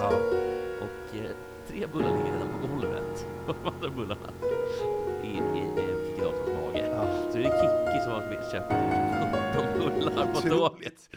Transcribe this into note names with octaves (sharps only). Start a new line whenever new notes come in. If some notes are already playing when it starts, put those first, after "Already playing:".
Already playing: D#2 B4 C#5
A#4
F#4
F1 F2 D#3 F#3 G#4
A#4
B4
A#4
G#4
F#4
F#2 D#3 F#3 G#4
A#4
B4
F#4
D#4
F4
D#5
F5
D#5
F5
G#1 F#2 D#3 G#3 F#5
F#5
F5
C#5
A#4
F#4
F#4
F4